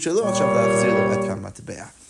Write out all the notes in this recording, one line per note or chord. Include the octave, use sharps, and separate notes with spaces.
A#2 G3 C#5